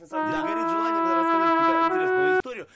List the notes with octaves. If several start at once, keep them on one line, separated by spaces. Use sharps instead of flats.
D#4
E4
F#4